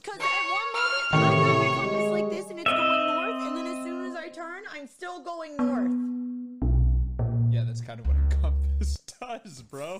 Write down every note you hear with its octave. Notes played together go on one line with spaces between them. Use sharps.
C#5
F6
A1 A2 C3 D#3 C#5
G3 G#3
C4 D#5 E5
B3
B1
A#2
C#2